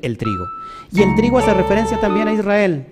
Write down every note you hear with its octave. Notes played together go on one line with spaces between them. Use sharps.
E6
C#2 F#3 A3 D#4 A#5 C#7
A4 C#5 D5
D4 F#4 D#6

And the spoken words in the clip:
el trigo. Y el trigo hace referencia también a Israel.